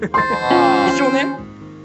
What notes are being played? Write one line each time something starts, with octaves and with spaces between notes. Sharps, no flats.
C5 C6 A6
C#4 F4